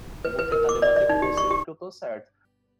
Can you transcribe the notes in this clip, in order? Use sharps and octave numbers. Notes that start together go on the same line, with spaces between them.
B4
B4
A#4
D6
D5
D5
D#4
G4
C#6
G4